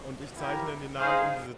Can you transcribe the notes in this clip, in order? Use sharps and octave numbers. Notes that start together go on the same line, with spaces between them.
E4 G4 A#4
D#4 G#4 C5 F5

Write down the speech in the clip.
und ich zeichne den Namen in diese